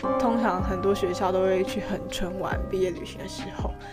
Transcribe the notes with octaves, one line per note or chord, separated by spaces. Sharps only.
C4 C#4 D5 C6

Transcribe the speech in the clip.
通常很多学校都会去很春玩毕业旅行的时候，